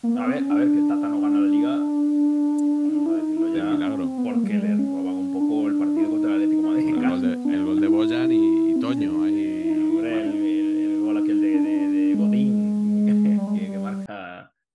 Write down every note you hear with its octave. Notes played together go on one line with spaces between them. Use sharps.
A#3
B3
C4
C#4
D4
D#4
D4
E4
D#4
E4
D#4
D4
C#4
C4
B3
A#3
G3
G#3
G3
G#3
C#4
D4
E4
D#4
D#4
D#4
B3
C4
B3
D4
D#4
E4
C4
C#4
D4
D#4
E4
D#4
E4
E4
D4
D#4
D4
D#4
D4
G#3
G3
G#3
G3
G3